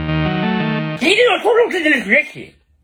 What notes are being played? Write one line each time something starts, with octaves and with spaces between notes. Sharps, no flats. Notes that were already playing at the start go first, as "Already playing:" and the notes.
Already playing: D#2
D#3
F#3
A3
D#3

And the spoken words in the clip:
一定要注重自己的学习，